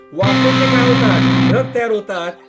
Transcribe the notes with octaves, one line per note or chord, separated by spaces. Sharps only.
B1 C4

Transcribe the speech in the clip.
वाफेचे काय होतात? ढग तयार होतात